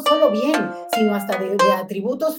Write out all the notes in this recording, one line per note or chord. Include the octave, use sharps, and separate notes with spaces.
D5
F3
F5
B3
C5